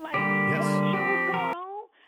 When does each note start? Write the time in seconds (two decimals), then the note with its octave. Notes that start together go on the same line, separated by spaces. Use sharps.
0.14 D3 G3 A#3 G4
0.54 D3 G3 A#3
0.93 F3 C4 G4
1.33 F3 C4 A#4